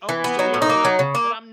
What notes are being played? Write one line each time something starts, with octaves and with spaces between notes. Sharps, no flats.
E3
B3
F#3 D#4
A2
D#4
A#3
F#3
C#3
A#3